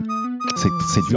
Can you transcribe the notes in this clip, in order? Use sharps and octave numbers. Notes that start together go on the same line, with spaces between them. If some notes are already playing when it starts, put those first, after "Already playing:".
Already playing: A3
D#6
B3
B3 D#6
F3 D6
E3
E3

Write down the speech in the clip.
C'est c'est dur.